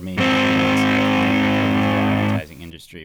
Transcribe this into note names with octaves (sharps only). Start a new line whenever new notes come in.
G#2 C4